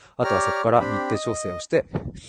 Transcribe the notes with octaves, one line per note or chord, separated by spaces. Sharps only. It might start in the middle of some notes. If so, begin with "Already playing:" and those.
G4 C#5 D5 A#5 F6
C4 D4 G4 B5
D#5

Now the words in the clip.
あとはそこから日程調整をして、